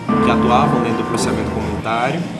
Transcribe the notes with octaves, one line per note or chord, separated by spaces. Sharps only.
E2 D3 A3 D6
C6
C6
C6
E1 E2 E3 D6
C6
E1 D2 C3 E3 G3 A5